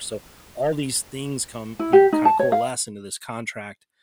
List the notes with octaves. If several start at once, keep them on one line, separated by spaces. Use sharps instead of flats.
E4
G4
D#4
A5
C#5
F5